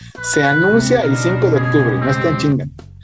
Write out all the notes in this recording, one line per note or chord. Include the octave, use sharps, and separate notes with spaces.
B4
C3
B2 D4 D#4 A#4
G#3 C#4 G4 G#4
C4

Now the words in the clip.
se anuncia el 5 de octubre, no estén chingando.